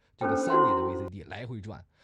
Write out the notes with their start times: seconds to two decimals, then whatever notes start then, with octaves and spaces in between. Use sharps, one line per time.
0.21 C#4 D4 A4 C5 G5
0.50 E4 F#4 C5 F#5 C6